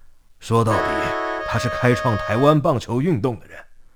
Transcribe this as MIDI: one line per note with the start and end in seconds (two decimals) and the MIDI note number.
0.70 1.39 64
0.70 1.39 66
0.70 1.39 69
0.70 1.39 73
0.70 1.39 75
1.39 2.52 73
1.39 2.52 75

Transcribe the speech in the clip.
说到底，他是开创台湾棒球运动的人，